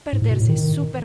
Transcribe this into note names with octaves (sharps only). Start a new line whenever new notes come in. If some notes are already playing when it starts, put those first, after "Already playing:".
G#2
A2
B2
A2
D#3